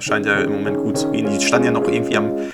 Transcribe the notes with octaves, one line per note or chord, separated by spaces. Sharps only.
D#3 C#4 G#4
D#3 C#4 G#4
D#3 C#4 G#4
D#3 C#4 G#4
G#3 C#4 F4 G#4
G#3 C#4 F4 G#4
G#3 C#4 F4 G#4
G#3 C#4 F4 G#4